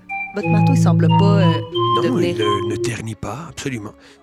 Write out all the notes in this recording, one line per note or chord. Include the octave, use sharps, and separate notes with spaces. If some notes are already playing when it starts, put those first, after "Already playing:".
G5
A2 E3 G#5
A#5
B5
A#2 C6
C6